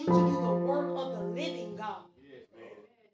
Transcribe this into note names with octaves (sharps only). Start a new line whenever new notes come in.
F3 B5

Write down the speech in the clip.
you to do the work of the living God Yes, Lord.